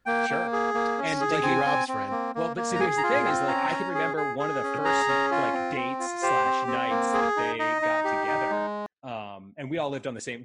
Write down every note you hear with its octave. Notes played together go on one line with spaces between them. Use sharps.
A#3 G5
A#3
G#4
A#3
C#4
G#4
C4 G#5
C4
C4
A#3
A#3
A#3
A#5
G#4 G#5
A#5
F4
G#5
C4
C#4 A#5
C#4
G#4
G#4
G#4
C#4
G#4 A#5
C#4
F4
C4
C4
F4
G4 C5
C4
C4
A#3
G#4
D#4
D#4 D#5
D#4
G4
D#4
G#3